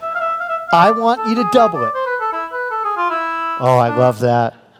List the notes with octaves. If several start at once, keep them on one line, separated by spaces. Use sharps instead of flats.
E5
F5
E5
F5
E5
F5
D5
A4
G#4
G#4
D5
C5
B4
A4
E4
B4
A4
G#4
F4
E4
D4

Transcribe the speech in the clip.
I want you to double it. Oh, I love that.